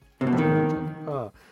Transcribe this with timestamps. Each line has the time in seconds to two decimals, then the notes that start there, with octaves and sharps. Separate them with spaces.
0.21 C3
0.27 B2
0.33 F2
0.38 D#3